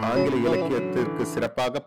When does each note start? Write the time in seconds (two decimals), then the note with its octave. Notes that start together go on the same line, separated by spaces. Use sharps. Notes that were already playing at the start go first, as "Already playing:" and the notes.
Already playing: A2
0.15 F#3
0.31 C#3
0.46 E3
0.53 F#3
0.61 E3
0.65 D3
0.75 E3 F#3
0.98 E3
1.05 D3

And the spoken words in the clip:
ஆங்கில இலக்கியத்திற்கு சிறப்பாக